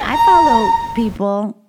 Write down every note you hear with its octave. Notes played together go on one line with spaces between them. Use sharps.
A#5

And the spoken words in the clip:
I follow people